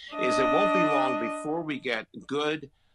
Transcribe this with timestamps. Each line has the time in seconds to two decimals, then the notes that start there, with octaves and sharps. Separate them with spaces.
0.13 D4 D#5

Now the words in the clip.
is it won't be long before we get good